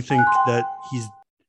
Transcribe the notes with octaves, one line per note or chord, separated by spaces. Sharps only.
G#5
F#6
C6
G5